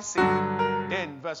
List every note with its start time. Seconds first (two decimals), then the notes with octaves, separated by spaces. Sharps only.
0.18 G2 D3 F#3 F#4
0.59 A#4